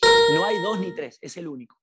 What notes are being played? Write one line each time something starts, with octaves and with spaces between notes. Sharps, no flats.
A#4